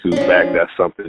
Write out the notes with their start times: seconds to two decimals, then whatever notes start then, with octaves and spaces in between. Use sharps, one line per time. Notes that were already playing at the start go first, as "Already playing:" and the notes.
0.12 D4
0.16 C#4
0.21 F3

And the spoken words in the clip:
Who's Back." That's something